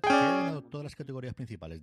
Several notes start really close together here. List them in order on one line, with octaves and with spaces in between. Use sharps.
G#4 G5 C#4 D5